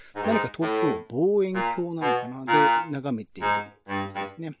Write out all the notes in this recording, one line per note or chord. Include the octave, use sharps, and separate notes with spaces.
G#2
G2
G#2
A2
A#2
B2
A#2
G#2
G2
G2